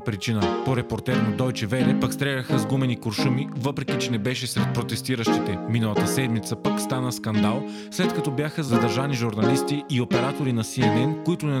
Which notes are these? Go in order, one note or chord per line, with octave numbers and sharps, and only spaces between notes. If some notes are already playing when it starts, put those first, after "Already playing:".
Already playing: G3 G#4
G3 A#3 F4 G#4
D#3 G#3 C4
D#3 G#3 C4
D#3 G#3 C4
D#3 G#3 C4
C3 G3 A#3
C3 G3 A#3
F3 A#3 D#4 G#4
F3 A#3 D#4 G#4
G#3 D#4 G#4
G#3 D#4 G#4
F3 A#3 F4 G#4
F3 A#3 F4 G#4
G3 C#4 F4 G#4
G3 C#4 F4 G#4
D#3 G#3 D#4 G#4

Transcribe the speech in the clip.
причина. По репортер на Deutsche Welle пък стреляха с гумени куршуми, въпреки че не беше сред протестиращите. Миналата седмица пък стана скандал, след като бяха задържани журналисти и оператори на CNN, които не